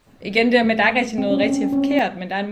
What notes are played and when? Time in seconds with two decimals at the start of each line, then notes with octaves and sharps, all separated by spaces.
0.64 A3
1.18 C4
1.30 C#4
1.43 C4
1.73 C#4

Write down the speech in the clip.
Igen det med, at der er ikke rigtig noget rigtig forkert, men der er en